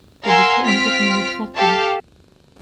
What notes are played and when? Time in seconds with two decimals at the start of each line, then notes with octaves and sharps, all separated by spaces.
0.24 A#4 F5 F#5 G#5 C6 E6
0.62 C4 F4 F6 B6 D7
1.56 G4 A4 F5 A5